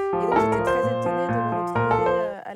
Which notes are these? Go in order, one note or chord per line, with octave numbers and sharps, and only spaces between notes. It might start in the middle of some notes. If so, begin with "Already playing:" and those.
Already playing: G4
F3
A#4
A2 A4
A#4
F3
C5
A#2
F3
A#2
F3
A#2 A#4
A4
F3
C5